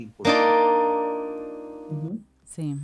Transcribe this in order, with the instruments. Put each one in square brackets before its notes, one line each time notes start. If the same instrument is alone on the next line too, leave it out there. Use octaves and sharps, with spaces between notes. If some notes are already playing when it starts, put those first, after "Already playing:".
[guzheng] A#3 D4 D#4 F4 D5